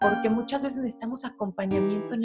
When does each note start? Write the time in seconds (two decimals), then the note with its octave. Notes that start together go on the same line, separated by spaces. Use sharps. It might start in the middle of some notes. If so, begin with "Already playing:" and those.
0.01 A#3 C#4 G5
1.71 E3 D#4 G4